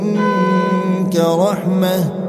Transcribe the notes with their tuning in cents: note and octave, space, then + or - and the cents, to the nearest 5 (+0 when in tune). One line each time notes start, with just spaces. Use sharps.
A#3 +40 B4 +30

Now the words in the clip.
رحمة